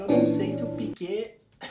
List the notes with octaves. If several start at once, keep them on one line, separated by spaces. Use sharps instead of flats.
A#2 E3 C#4 D4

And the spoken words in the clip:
Eu não sei se o Piquet